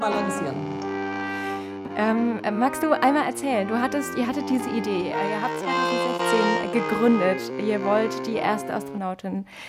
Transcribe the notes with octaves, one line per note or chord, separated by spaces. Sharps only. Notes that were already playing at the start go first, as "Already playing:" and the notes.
Already playing: C#4
F2
G2
G4
G2 F4
G#2
A#2 D#4
C3
A#2
G#2 G4
G2
F2
G#2
G2
G2 G#4
D#3 A#4
G3
F3 C5
F3 A#4
D#3 G#4
C3
A#2
C3
F4
D#3 F4
C#3
C3
C#3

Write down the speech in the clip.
balancieren. Ähm, magst du einmal erzählen? Du hattest, ihr hattet diese Idee. Ihr habt 2016 gegründet. Ihr wollt die erste Astronautin